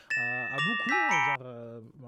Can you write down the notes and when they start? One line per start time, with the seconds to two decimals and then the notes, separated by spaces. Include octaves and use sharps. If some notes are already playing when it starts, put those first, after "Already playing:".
0.10 A6 A#6 E7
0.58 D6 A#6 F7
0.89 G#5 E6 G6 B6
1.09 A#5 B5 C#7 D7 G7